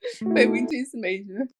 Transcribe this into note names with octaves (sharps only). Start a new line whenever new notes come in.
A3 D#4 E4 F#4 A4